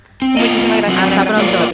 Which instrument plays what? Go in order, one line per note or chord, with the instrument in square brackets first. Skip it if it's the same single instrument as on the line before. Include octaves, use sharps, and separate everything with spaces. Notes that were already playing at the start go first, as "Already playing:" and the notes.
[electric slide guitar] C4
B3 F4 D#5
F#3 C4 F#4
A#3 F4 C#5 D5